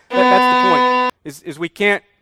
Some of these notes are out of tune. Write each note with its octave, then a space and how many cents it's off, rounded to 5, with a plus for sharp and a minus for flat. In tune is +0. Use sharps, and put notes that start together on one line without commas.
B3 +25